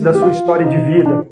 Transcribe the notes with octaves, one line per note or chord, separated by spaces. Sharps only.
G4
F4
D#4
D4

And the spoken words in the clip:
da sua história de vida.